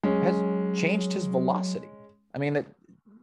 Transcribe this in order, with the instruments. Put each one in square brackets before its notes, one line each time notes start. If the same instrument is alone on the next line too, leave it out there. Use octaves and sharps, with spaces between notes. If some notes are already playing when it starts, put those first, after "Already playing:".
[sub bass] F#3 [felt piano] G#3 C#4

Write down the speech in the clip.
has changed his velocity. I mean, that